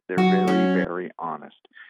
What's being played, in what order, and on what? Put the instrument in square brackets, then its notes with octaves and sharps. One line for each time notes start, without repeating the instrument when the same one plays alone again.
[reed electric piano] F#3 [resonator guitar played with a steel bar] F#4
[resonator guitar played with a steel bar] C#4